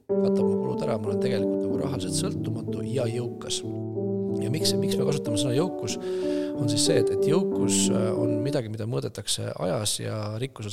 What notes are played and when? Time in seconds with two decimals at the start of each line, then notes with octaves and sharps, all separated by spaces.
0.09 G3
0.41 A4
0.73 A3
1.06 G3
1.37 D4
1.70 F#2
2.03 D#3
2.35 A2
2.67 A3
2.99 F#4
3.32 F#3
3.63 A2
3.95 G3
4.28 A2
4.60 G3
4.93 A#4
5.26 D4
5.58 F#4
5.89 F#3
6.23 D4
6.55 D3
6.86 G4
7.18 G3
7.51 G2
7.84 F#3
8.16 D4